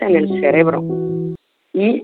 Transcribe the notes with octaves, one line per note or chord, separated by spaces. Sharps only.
G3
F#4
E3
E3
F#4
E3